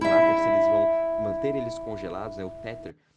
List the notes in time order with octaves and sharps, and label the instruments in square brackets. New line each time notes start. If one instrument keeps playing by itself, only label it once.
[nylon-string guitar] E4 E5